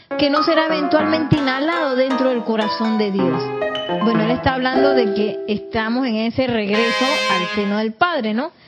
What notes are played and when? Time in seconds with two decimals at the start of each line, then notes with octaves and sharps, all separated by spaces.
0.11 C#4
0.36 D#6
0.54 D5
0.69 F#3
0.83 F4
0.99 G#2
1.12 B3
1.33 F#3 A3
1.72 C4 C#4 C5
2.10 D#3 A#3 D4 D#5
2.61 E4 B4 D5
2.84 F#5
3.19 C3
3.34 G#4
3.61 D#5
3.75 F#7
3.89 F3
4.01 C6
4.15 E3
4.29 E5
4.73 E4 G4 E5
6.74 G#3 C5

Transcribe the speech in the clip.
que no será eventualmente inhalado dentro del corazón de Dios. Bueno, él está hablando de que estamos en ese regreso al seno del Padre, ¿no?